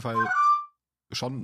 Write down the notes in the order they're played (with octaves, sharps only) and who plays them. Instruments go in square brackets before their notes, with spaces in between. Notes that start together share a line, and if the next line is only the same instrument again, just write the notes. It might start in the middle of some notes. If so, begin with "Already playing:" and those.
[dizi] C6
G6
F#5
F#6
D6